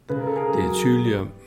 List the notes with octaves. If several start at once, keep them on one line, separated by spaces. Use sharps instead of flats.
C#3 B4
A#4
A4
G#4 A#4
F#3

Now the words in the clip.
det er tydeligt at